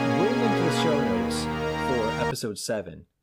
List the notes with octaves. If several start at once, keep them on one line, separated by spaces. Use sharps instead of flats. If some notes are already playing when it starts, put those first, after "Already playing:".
Already playing: B2 A#3 C#4 G#4 G#5
B4 B5
D#2 D#3 A#3
A#4 A#5